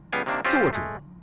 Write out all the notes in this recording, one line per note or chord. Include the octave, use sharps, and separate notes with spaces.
C#2 G3 B3 F5 G5 G#5
C3 D#3 A#3 D4
C4 C#4 F4 G4 C5 D5
G#3 A3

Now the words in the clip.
作者：